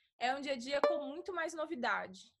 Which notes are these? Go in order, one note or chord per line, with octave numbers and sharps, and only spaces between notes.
D5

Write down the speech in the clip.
é um dia a dia com muito mais novidade.